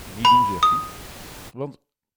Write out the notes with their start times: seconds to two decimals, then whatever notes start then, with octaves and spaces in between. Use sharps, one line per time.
0.25 B5
0.63 D#6